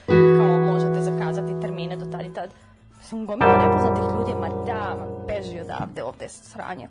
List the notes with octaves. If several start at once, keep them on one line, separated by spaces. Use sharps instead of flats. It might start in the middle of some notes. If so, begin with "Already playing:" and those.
E3 F#4 G#4 B4
A#1 F#2 E3 G3 G5 A5